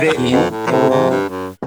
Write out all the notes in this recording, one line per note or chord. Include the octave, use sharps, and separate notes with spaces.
E2
F2 B2
A2
A#2
A2 C3
G#2
G2
F#2